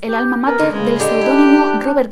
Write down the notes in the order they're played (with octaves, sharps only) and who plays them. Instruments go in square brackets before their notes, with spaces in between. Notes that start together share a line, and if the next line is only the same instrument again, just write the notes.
[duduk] G4
[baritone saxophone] B3 [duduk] A#4
[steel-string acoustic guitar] E2 [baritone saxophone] D3
[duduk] C#3 [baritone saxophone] G#3
[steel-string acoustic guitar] D3 G#3 [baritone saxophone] G4
[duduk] D4 [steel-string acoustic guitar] E4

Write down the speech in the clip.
el alma mater del seudónimo Robert